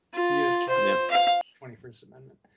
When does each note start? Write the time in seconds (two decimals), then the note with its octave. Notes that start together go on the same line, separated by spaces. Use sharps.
0.14 F4
0.69 C5
1.11 F5